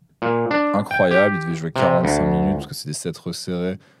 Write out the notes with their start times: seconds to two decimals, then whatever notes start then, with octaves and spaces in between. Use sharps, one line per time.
0.22 A#2
0.51 D4
0.91 G5
1.11 G4
1.76 C3
2.03 D2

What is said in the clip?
incroyable. Ils devaient jouer 45 minutes parce que c'est des sets resserrés